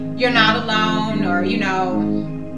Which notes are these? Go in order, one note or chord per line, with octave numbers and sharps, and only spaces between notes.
G#2
F2
G2
G#2